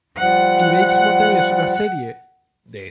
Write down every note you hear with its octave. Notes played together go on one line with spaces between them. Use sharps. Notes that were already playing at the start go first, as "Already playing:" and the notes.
F3 G3 F#5